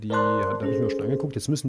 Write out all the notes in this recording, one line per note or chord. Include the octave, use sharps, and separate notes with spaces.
A#4 C5 D5 A5 C6 F#6
C#4 G#4 A4 C5